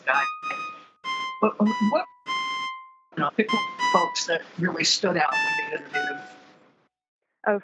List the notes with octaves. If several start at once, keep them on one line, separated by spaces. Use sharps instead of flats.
D#6
D#6
C6
B5
C6
C6
B5
A5
F#5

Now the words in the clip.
guy. But what you know, pick folks that really stood out when you interviewed him. Oh,